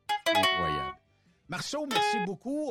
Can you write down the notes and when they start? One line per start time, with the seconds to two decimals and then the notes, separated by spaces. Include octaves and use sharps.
0.09 G#4
0.26 E4
0.35 G#4
0.43 F#4
1.91 A4
1.95 G#4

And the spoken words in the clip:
Incroyable. Marceau, merci beaucoup.